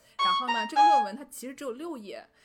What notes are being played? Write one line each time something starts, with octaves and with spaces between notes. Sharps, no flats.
C#6
A#5
G#5